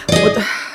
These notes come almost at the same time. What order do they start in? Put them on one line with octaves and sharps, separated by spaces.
D5 D#5 G#4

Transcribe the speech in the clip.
我的